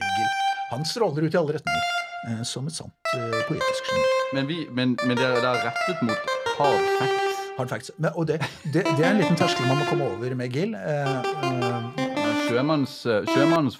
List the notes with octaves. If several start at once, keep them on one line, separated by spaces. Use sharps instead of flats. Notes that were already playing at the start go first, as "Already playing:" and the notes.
G5
F5
E5
D5
C5
C5
D5
A#4
D5
F5
F5
E5
D5
C5
A#4
G4
E4
C4
D4
F4
G4
G4
F4
G4
C4
D4
E4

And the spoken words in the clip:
Gill. Han stråler ut i alle retninger, eh, som et sant eh, poetisk geni. Men, vi, men, men det er da rettet mot hard facts. Hard facts. Men, og det, det, det er en liten terskel man må komme over med Gill. Eh, eh, Han har sjømanns, eh, sjømannens